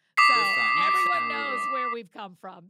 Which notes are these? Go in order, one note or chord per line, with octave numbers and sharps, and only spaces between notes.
D6 D#6 B6 C7